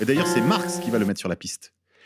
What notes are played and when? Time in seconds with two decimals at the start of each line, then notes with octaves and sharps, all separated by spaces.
0.16 F3 F#3 F4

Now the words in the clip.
Et d'ailleurs, c'est Marx qui va le mettre sur la piste.